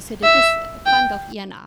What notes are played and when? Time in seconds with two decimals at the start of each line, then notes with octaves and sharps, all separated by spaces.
0.23 E5
0.86 G5